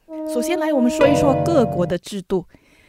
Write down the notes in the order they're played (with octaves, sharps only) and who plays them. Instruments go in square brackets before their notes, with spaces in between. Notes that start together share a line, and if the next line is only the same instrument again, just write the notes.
[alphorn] D#4
[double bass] F#1 D#3 [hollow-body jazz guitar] B4 [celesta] D5 F5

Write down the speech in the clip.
首先来我们说一说各国的制度，